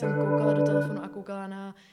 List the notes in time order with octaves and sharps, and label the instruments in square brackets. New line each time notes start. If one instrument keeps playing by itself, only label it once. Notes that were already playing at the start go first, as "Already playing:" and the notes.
[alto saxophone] D3 [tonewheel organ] D4 B4